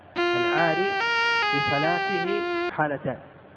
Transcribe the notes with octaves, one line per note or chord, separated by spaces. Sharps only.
F4
G4
A#4
G#4
G4
F4